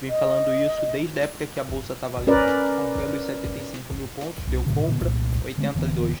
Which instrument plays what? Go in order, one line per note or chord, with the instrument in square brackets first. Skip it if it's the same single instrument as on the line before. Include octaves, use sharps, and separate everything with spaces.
[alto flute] D#5
[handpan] C#4 A#4 B4 D5
[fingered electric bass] C2
G#2 B2 D3 D4
A#2 D3 B3
C2 A#2
D3 G#3 A3 C4
F1 D3 E3 B3